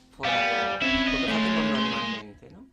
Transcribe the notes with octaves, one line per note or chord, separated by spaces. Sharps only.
G3 B3 F5 G#5
C4 C#4 E4 C#5 E5
D#5
C#3 G#3 A3
G#4 C6